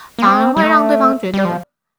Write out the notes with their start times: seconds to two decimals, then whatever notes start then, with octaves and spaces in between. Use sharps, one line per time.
0.19 A#3
0.27 C4
0.57 G3
0.63 A3
1.34 G3
1.45 F3